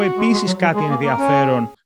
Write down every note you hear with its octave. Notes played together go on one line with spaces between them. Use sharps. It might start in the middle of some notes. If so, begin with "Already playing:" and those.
Already playing: F#4
G#3
G#3
F#3
F#3
G#3 G#4
A#3
A#3 A#4
C#4
G#4